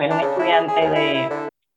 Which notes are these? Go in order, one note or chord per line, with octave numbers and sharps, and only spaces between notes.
D4
C#3
E4
G#4
G#4
D#2
E4
E4
D3